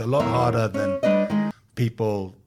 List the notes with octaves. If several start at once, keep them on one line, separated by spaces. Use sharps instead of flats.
E2 D#3 F#3 A#4 E5
C#4
G3 D4 B4 D5 D#5
D#3 G#3